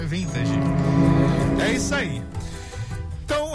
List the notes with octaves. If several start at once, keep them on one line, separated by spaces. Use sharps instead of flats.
F2 C#3 E3 G3